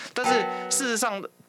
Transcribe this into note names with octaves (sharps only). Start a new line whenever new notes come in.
F#3 B3 A#4 G5 A5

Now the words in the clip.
但是事实上，